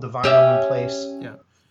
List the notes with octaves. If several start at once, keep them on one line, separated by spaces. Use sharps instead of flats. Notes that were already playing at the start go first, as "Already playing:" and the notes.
C#4 G4 E5